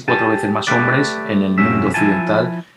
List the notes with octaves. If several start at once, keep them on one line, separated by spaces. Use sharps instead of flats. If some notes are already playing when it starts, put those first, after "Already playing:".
G4 G#5 A5
A3 G4 B4 D5
F#2 C3 C#4 E5
F3 E4 G#5 A5